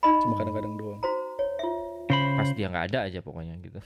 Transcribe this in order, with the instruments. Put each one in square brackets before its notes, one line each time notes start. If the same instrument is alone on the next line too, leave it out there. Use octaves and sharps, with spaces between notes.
[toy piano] D#4 D#5 B5
F#4 C5 A#5
C#5
F4 E5
[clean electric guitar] C#3 C5 B5